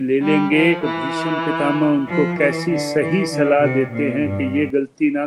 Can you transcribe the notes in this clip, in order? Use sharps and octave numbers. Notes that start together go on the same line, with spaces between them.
G3
F3
E3
F3
E3
D3
E3
D3
C3
A#2
G2